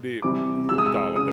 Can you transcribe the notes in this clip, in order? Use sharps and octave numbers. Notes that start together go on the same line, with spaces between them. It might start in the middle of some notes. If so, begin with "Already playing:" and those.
C3 E3 G3 C4 D6
C3 E3 G#3 E6
D#6
E6
C#3 D#6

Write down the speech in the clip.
de uttalade